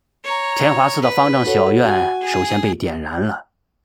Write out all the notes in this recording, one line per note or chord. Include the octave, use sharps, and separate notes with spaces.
C#5 A#5
B4
F#4 A4 C#5
F#4 G#5
G#4 D#6